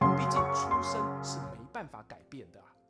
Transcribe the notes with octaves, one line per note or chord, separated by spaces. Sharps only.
F#2 C#3 F#3 C6
C#6
C6